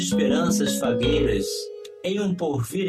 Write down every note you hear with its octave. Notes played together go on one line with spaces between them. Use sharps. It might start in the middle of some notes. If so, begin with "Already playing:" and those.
Already playing: C#4
G#3 B4
B3
G#3
C#4 C#5
A#3 B4
A#1 A#4
G#4